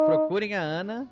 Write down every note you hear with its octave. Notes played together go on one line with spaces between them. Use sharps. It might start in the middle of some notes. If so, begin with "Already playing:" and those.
Already playing: D#4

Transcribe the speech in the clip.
Procurem a Ana.